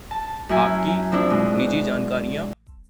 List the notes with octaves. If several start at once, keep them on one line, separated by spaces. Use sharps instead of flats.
A5
F#2 E4 G#5
F3 C4 D4 E4
B2 G#3